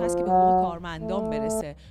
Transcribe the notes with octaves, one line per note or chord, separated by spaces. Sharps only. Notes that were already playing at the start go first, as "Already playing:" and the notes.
Already playing: F3
F#3
A3